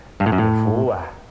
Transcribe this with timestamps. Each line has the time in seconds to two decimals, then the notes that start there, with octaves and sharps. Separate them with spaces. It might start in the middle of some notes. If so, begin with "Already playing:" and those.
0.20 G2
0.26 A2
0.32 F#2
0.38 A2